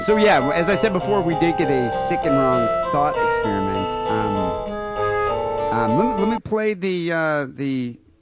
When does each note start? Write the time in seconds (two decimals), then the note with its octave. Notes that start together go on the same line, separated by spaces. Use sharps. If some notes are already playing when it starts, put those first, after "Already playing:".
Already playing: E5
0.08 D4
0.40 G#3
0.70 C3
1.00 C3 F5
1.31 G#3 G5
1.61 C2
1.92 F3
2.22 C2 E5
2.52 F3
2.83 E4 C5
3.13 B2 A#4
3.43 E4 A4
3.75 B2
4.06 E3
4.35 G#3
4.66 G#3 G#4
4.96 G#2 G#4
5.27 A#2 A4
5.58 D4
5.88 D4
6.18 A3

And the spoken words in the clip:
So yeah, as I said before, we did get a sick and wrong thought experiment. Um. Um. Let me let me play the uh the.